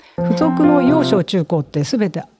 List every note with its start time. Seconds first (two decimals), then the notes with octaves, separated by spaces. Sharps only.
0.18 F3
0.41 C4
0.64 F4
0.87 C3